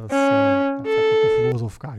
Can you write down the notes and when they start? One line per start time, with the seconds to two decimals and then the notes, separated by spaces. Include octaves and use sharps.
0.11 C#4
0.86 A4